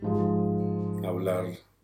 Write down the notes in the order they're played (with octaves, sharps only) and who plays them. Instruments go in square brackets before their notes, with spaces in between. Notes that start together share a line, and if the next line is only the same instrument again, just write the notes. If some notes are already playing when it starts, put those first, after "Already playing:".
[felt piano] G#2 F3 G#3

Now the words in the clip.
hablar